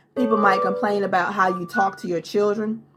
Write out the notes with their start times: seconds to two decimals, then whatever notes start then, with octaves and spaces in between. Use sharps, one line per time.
0.17 A4 C#5
0.30 D6
0.43 B4 D5
1.48 D6
1.73 F#6